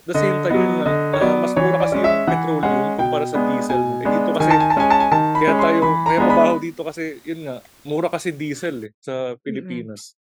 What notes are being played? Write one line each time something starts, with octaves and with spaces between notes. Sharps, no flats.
D3 D#5
F#3 B3 D#5
D3 D#5
C#5
F#3 B3 D5
E3 C#5
D5
G#3 C#4
E5
E3 F#5
G#3 C#4 F#5
B2 G5
G#3 B3 D4
B2 G#5
G#3 B3 D4
D#3 G#5
A5
G#5
A5
G#3 C#4 G#5
A5
G#5
D#3 A5
B5
G#3 C#4
C6
E3 B5
A#5
G#3 B3 D4
B5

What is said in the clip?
At the same time yun nga, ah, mas mura kasi yung petroleum kumpara sa diesel. No? Eh dito kasi kaya tayo, kaya mabaho dito kasi yun nga, mura kasi diesel eh, sa Pilipinas.